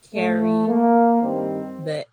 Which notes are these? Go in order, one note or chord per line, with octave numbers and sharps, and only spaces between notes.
A2 F3 A3
A#3
G2 D#3 G3 C4